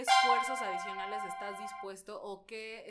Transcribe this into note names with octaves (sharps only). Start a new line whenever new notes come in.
F5 G5 C6